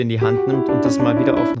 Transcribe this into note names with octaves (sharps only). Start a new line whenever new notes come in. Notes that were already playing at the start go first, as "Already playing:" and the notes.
G4
F#4
E4
D4
C#4
D4
E4
E4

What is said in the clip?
in die Hand nimmt und das mal wieder auf den